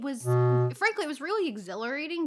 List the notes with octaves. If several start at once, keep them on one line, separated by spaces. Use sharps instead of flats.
B2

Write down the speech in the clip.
was frankly it was really exhilarating